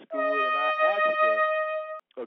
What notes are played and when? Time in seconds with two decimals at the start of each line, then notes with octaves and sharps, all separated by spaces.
0.13 D#5